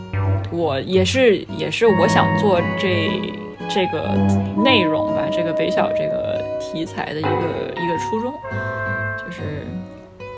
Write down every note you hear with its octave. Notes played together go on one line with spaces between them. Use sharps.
G2
F2 G#2 E3 A#3 C#5 A#5
G#3 C#5 B5
G#5
G2
D#4 D#5 B5
C4 F#4 G#4 B4
A#5
A3 C5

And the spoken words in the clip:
我也是也是我想做这这个内容吧，这个北小这个题材的一个一个初衷，就是，